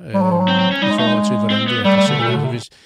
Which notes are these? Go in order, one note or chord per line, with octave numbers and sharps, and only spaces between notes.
G3
F#3
F3
F#3
C4
C4
C#4
G3 D#4
G#3
A3 D#4
G#3
C4
B3
G3 A3
G3
D3
A#2
B2
D3
C3